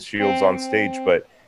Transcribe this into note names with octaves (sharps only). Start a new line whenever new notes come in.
C4
C4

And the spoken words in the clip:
shields on stage but